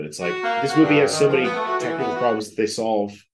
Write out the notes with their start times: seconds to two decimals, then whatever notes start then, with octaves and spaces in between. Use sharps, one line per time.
0.21 F#4
0.43 A#3
0.69 F#4
0.82 G2
1.11 D#3
1.28 F3
1.44 B3
1.55 A3
1.66 F#4
1.80 E3
1.98 B3
2.16 F#4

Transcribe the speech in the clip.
And it's like this movie has so many technical problems that they solve